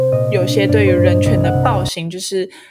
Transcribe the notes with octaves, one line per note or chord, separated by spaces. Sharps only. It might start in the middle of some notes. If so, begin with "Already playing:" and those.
Already playing: C3 C4 C5
A#2 D#5
D4
G2 D5
C5
G2
D#5
C2 D#5
F#5
C2
A#5